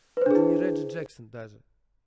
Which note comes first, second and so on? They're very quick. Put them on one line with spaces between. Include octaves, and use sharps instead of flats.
B4 C5 D4 G#4 E4